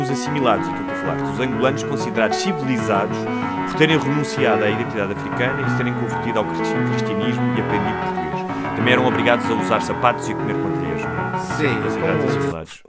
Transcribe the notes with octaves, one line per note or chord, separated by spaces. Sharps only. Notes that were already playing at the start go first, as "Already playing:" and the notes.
Already playing: F#4
B3
F#2
E3
F#2
F#2
C#4
C#3
C#2
C#2
A2
A2
A2
F#3
A3
F#4
A4
A3
A2
F#3
A2
B3
F#2
F#3
F#3
F#2
A3
A3
A2
F#4
F#1
F#1
F#1
F#1
B1
B1
B2
B2
A3
E2
E2
E3
A3
B2
A3
A3
B2
B3
E1
E2
F#4
F#3
F#4
F#3
A1
A1
A2
A1
F#2
B3
F#2
F#3
E2
E1
E1
E3
C#3
E3
C#3
A3
B1
F#3
F#3
B1
A1
A2
A3
A2
C#3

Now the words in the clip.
os assimilados, aquilo que tu falaste, os angolanos considerados civilizados por terem renunciado à identidade africana e se terem convertido ao cristianismo e aprendido português. Também eram obrigados a usar sapatos e a comer com talheres, não era? Para Sim, serem considerados assimilados.